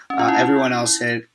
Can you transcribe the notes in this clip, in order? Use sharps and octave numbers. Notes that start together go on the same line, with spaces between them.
C#4
F4
E4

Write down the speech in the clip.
Uh, everyone else hit.